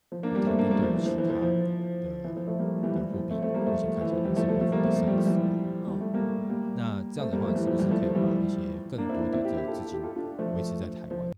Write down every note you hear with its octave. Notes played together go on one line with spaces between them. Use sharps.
F3
A#3 D4
G3 A#3
A3 C4
A#3 D4
G3 A#3
F3
E3
F3
E3
F3
F3
E3
F3
F3 A3
G3 A#3
E3 G3
E3
F3
A3 C4
A3 C4
G3 A#3
F3 A3
E3
F3
E3 G3
F3 A3
F3 A3
F3 A3
G3 A#3
A3 C4
F3
G3
F3
E3 G3
G3
A3
G3 A#3
G3 A#3
A3 C4
G3 A#3
F3 A3
E3 G3
F3
E3 G3
F3 A3
F3
E3 G3
A#3 D4
C4 E4
A#3 D4
C4 E4
E4 G4
E4 G4
F4 A4
G4
F4 A4
D4 F4
F3 A3
F3